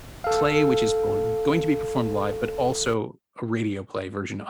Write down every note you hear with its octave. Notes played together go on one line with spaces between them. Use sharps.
A4 F5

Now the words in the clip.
play which is going to be performed live, but also a radio play version of